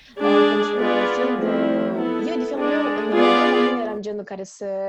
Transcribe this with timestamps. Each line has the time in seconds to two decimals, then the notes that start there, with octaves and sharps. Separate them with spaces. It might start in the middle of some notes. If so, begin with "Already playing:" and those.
0.18 G#3 D4 G#4 D5
0.77 B3 F4 G#4 B4 D5
1.37 F3 A3 C4 E4
1.95 B3 E4 A4
2.54 G#3 D4 G#4 D5
3.13 B3 F4 G#4 D5